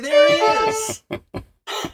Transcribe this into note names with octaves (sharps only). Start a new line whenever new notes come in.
D5
A4